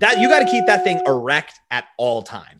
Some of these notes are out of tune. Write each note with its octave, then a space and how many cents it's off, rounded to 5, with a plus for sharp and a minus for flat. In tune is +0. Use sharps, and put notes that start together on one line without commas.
F#4 +0 F#5 -25